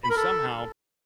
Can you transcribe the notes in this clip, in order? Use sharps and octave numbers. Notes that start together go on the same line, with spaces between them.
B5
A#4
A4